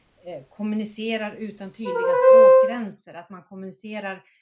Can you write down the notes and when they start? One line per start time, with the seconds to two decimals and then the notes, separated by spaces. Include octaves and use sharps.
1.85 B4
1.94 A#4
2.03 C5
2.12 B4
2.22 C5